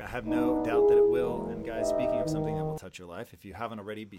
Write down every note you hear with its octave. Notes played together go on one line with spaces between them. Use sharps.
G2 B3 D4 D#4
E4 G#4
E3 F#3 G#3 A#3 A#4
A2 D#4 G4 B4 D#5 E5
D#3